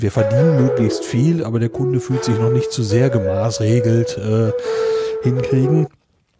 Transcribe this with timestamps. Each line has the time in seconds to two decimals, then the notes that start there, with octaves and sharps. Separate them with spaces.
0.18 C#5
0.37 B4
0.57 A4
0.66 G#4
0.77 F#4
0.86 E4
1.73 F#4
2.12 A4
2.90 B4
3.09 C#5
3.67 B4
4.46 B4
4.65 A4
5.23 G#4
5.36 B4
5.49 G#4
5.62 F#4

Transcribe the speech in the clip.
Wir verdienen möglichst viel, aber der Kunde fühlt sich noch nicht zu sehr gemaßregelt äh, hinkriegen.